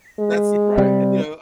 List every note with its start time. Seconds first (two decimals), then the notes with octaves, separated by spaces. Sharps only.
0.19 G#3
0.78 C3 G3